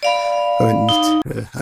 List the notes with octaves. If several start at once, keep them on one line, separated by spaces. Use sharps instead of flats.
D5 F5 B5
D#4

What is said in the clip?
äh, nicht äh,